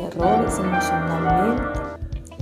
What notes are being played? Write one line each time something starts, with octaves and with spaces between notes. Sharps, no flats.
C3 D#3 G3 A#3 D4 F#5
G5
F#5